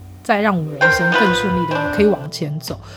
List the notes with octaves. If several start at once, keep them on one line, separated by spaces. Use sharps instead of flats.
A#4 C5 G5
B3 F4 B4
C4 D4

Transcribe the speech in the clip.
再让我们人生更顺利的可以往前走，